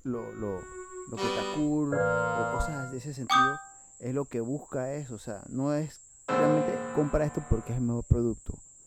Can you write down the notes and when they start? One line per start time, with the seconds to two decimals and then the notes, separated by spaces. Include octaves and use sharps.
0.13 F#4
1.17 G3 B3 F#4
1.92 A1 A#2 B4 D5 F5
2.54 B5
3.30 G5 D6 D#6 G6
6.28 A#1 D#2 G#2 C4 C5 E6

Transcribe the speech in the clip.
lo, lo, lo que está cool o cosas de ese sentido, es lo que busca eso. O sea, no es realmente compra esto porque es el mejor producto.